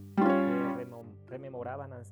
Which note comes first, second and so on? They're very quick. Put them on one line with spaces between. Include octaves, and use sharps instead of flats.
G3 F4 C#4 C#5